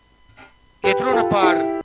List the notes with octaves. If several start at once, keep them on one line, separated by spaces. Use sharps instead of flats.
G4 B4
G4
F4 A4
E4 G4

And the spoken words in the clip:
iet runa par